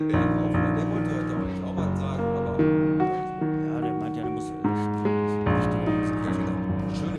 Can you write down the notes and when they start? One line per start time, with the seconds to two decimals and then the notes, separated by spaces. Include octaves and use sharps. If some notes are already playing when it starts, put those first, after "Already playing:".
Already playing: D#3
0.13 A#1
0.54 A#1
0.95 D#3
1.37 F#2
1.78 F#1
2.19 A#3
2.59 D#3
3.00 F#4
3.41 D#3
3.82 F#4
4.23 F#4
4.64 G#2
5.05 G#3
5.46 A#1
5.87 D#4
6.28 F#2
6.69 G#1